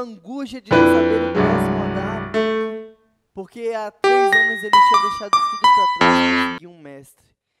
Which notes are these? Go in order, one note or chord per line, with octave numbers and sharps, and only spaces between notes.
F2 D4 E4 B4
C2 G2 F#3 G#3
A3
G4
A#6
B5
D6
D6
B5
F2